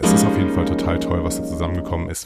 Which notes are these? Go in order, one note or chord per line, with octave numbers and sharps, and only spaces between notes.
F3 G3 G#3 A#3 C#4 D#4